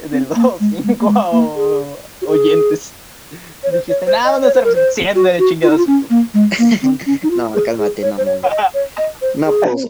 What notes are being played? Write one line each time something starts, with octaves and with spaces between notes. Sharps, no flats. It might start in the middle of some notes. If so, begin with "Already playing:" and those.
C4
A#3
G#3
G#3
A#3
G#3
A#3
G#4
F#4
G#4
C#5
C5
C#5
C5
D#5
C#5
C5
A#4
C5
F#4
F#4
F4
D#4
F4
C#4
A#3
G#3
A#3
C4
C#4
D#4
F4
G#4
G#4
C#5
C5
C#5
C#5
D#5
C#5
D#5
C5
G#4